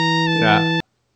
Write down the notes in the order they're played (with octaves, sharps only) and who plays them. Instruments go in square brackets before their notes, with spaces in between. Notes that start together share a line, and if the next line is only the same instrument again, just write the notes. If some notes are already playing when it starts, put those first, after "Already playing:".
Already playing: [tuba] E3 [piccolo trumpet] A#5
[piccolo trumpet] A5